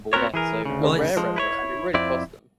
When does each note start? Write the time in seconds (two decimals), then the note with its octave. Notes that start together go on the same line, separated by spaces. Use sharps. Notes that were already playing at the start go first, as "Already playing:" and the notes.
0.13 B3 C4 F#4 G4 A#4 C#5
0.34 E3 G#4 A#4
0.65 D2 C#3
1.17 F3 G#3
1.36 E4 B4 C#5
1.94 F2 C4 E4 D5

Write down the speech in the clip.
ball there. So Well, a rare error, and it really cost them.